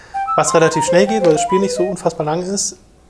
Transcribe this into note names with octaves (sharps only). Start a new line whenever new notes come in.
G5
E6
C6
C6
A#5
C5
G5
C5
F5
B5
B4
D#5